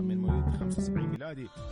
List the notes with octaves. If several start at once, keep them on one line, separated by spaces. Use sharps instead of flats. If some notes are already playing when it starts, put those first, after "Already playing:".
Already playing: F#3
D2 C#3
A3
G3
F#3
G3
D3 E3